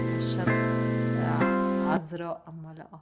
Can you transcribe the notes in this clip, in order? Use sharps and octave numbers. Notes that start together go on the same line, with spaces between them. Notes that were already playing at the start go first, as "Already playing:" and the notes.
Already playing: B2 A3 E4 G4 C5
B2 A3 E4 G4 C5
G3 C4 F4 C5